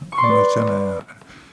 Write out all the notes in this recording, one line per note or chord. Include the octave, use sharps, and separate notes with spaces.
C#6
C6
D5
B4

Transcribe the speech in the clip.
Når ikke en er